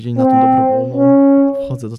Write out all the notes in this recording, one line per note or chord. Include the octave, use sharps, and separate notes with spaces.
C4
C#4